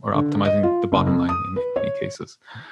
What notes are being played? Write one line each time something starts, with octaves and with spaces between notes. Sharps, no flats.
D3
D#5
F4
F#1
F2
D#6
B4
C#5